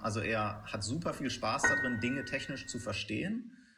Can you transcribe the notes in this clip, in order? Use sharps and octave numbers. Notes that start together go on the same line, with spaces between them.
F#6 A#6